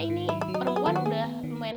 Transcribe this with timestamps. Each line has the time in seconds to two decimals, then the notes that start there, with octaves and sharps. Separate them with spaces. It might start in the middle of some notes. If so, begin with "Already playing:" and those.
Already playing: G#2
0.10 D#3
0.29 F#3 E4
0.41 E4
0.48 F#3
0.54 D#4
0.67 B3 E4
0.76 G#4
0.86 D#3 A4
0.96 F#4
1.05 B3 G#4
1.24 B3
1.43 D#3